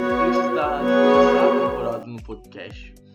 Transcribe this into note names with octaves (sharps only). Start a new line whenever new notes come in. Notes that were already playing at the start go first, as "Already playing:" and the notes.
Already playing: B3 F#4 C#5
F#3 B3 G#4 C#5